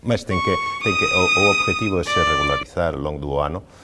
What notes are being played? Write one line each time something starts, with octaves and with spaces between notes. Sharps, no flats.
C#6
D#6
D5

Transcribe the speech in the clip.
Mas tem que, tem que, o, o objetivo é se regularizar ao longo do ano,